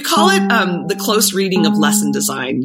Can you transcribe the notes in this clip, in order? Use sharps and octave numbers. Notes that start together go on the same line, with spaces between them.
G#3
G3
G#3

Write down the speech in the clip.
call it um, the close reading of lesson design,